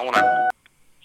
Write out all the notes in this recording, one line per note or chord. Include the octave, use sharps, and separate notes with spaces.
F#5